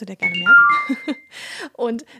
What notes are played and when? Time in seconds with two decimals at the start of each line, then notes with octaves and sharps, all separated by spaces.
0.23 C#7
0.34 F7
0.46 F6
0.58 D6
0.69 C7